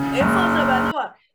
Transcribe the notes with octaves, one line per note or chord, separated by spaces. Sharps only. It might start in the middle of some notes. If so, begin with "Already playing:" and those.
Already playing: C#3
F#1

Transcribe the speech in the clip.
En fazla bende var.